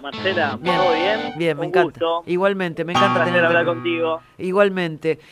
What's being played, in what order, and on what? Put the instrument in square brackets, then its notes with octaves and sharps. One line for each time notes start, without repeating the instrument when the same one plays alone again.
[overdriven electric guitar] G#2 A3
[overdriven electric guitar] B3 D4 [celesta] C5 A5 C#6 [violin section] F#5 G5
[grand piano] B2 G5 C#6 D#6 F7 G7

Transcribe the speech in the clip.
Marcela? Bien. ¿Todo bien? Bien, me encanta. gusto. Igualmente, me encanta Placer tenerte hablar con- contigo. Igualmente.